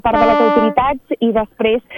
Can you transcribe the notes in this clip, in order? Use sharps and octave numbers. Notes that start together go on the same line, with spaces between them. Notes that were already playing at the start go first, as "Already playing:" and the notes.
D4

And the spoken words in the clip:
part de les autoritats i després